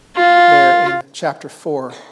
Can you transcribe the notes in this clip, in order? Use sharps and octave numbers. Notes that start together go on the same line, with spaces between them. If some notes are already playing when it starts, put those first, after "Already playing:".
F4